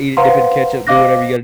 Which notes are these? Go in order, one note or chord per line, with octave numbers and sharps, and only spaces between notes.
B4 C5 F5 F#5 A#5 C6
C5 D#5 F5 D6 F#6 A#6